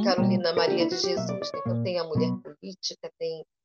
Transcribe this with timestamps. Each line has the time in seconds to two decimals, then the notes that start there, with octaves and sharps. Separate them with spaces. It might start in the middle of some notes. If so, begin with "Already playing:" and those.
Already playing: F#4
0.18 B2 G3 A#3
0.57 A#4
0.67 D3 A#3 G4
0.80 E4
0.92 F#4
1.04 G4
1.16 B2 F#3 A#3 E5
1.29 D5
1.42 D5
1.54 C#5
1.66 A#2 A#3
2.15 B2 F#3 B3